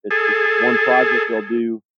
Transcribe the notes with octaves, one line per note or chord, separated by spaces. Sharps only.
G#4 A4